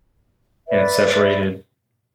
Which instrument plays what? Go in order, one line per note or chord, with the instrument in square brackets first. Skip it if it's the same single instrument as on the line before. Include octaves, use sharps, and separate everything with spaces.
[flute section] B4 D5 E5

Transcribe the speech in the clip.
And it separated